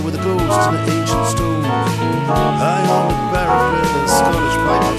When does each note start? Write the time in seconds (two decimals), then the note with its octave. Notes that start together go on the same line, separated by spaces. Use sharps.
0.18 E5
0.37 E5
0.48 G#3 D#4 F#4 D#5
0.58 F#5
0.68 E5
0.89 E5
1.08 A#3 E4 C#5
1.68 B3 F#4 A#4
1.98 A#4
2.28 A#3 D#4 F#4 G#4
2.87 F#3 B3 D#4
3.47 B3 F#4 A#4
3.59 B4
3.71 A#4
4.07 F#3 A#3 C#4 B4
4.38 B4
4.67 G#3 B3 D#4 C#5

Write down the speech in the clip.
with the ghosts and the ancient stones. High on the parapet, a Scottish piper